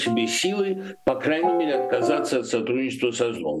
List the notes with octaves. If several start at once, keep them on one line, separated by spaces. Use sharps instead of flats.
F4
F#5
A4 C5 F#5 G#5
G4 C5 F#5
E4 F4 D5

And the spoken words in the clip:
себе силы, по крайней мере, отказаться от сотрудничества со злом.